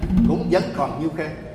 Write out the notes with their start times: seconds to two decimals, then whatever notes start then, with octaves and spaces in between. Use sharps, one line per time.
0.02 F4
0.10 F#3
0.17 A#3
0.24 F3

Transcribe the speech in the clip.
cũng vẫn còn nhiều khê,